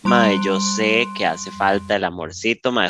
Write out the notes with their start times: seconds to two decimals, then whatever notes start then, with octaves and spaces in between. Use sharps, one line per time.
0.05 G3 C6 F#6 D7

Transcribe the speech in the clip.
Mae, yo sé que hace falta el amorcito, mae.